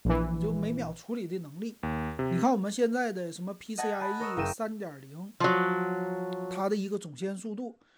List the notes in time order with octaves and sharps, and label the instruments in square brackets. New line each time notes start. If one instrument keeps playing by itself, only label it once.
[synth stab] A#1 E3
[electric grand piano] D#2
C3
[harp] D#5 F#5 A5 G#6
G#5 A5 B5
A#4 C#5 D#6 E6
F#1 A#4 G5 D#7 E7
[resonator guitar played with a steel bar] F3 F#3